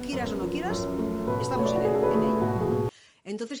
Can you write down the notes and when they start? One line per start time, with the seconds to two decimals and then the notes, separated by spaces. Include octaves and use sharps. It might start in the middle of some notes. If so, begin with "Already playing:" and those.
Already playing: B3
0.12 F#2
0.42 F3
0.70 F#2
0.98 A3
1.27 B2 B4
1.56 A3 C#5
1.65 D5
1.76 F#4
1.84 A3 G#4
1.94 A4
2.03 B4
2.13 A3
2.22 F4
2.41 B2 F#4
2.61 G#4
2.70 B2